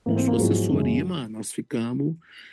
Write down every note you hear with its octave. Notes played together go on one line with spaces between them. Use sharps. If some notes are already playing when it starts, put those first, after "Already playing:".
G#2 E3 A3 A#3
C4
A#3
G#2 F3 F#3 G#3 B3 E4
F#2 C#3 E3 G#3